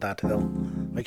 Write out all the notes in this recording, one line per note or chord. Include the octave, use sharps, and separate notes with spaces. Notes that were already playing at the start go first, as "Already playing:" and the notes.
D2 D3 F3 G#3 C4